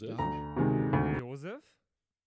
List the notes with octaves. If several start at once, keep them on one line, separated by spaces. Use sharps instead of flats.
D2 A#5
C3 D#3 G#3
D2